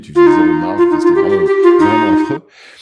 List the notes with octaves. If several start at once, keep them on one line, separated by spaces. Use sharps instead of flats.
F4
D#4
F4
D#4
F4
G4
G4
G4
F4
D#4